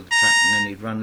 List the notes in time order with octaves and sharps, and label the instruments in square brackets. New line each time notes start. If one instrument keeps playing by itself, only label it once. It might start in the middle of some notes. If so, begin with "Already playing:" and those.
[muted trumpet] A#5